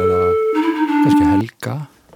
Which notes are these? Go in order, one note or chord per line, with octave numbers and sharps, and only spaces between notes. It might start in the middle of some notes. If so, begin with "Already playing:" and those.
Already playing: A4
D#4
E4
D#4
D4